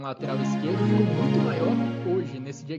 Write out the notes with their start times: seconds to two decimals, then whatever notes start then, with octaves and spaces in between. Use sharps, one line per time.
0.17 C#3 G#3 F4
0.61 A#2 G#3 D#4 G#4
1.04 C#3 G#3 F4 A#4
1.47 A#2 A#3 C#4